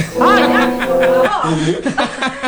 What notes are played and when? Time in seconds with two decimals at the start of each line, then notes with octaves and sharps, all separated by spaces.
0.11 A2 F3 B3 B4
0.84 C3 F3 B3 C5